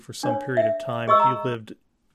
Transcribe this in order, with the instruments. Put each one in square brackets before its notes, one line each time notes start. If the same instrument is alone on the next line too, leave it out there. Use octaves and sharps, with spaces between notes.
[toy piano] D4 C#5
E5
G#4 D#5 C#6 E6
A#5